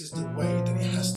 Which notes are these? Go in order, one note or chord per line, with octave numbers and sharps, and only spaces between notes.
A#2 E3
F3
F#3